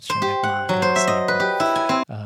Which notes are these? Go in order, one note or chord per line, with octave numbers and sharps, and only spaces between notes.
C5
G4
F#5
F#3
C5
E5
D#5
B4
G4
E4
G#5
C4